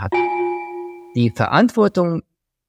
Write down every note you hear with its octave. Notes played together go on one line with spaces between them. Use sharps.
F4 G#5